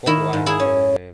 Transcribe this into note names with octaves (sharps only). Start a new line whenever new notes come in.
D#3 E4
G#2
E4 G#4
C#4